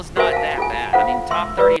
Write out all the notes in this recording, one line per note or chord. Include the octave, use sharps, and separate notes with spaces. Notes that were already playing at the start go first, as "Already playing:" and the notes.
F#4 A#4 C5 E5 G#5
F5 A5
F4 A4 G#5
F4 A4 C5 F5 F#5
E5 C6 E6
F4 B4 D5 E6